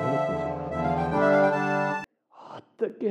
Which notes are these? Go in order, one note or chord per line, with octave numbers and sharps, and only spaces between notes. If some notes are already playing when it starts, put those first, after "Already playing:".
Already playing: D3 F3 E5
E2 D3 F3
E2 D3 F3 E5
F5
G5
D3 G3 D4 G5
E5
F5
G5
D3 G3 D4 A5